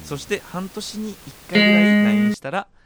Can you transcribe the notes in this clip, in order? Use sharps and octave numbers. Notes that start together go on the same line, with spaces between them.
G#3